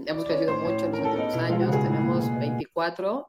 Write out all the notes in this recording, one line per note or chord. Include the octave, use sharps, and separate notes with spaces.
E4 D5
D5
C#4 C#5
A2 C5
A2 C#5
C#4
A#4
C#4
A4
B3 D#4
B2 E4
G#3 F4
F#4
C#3
G#4
A2
A#3
B2
B2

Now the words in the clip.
hemos crecido mucho en los últimos años. Tenemos 24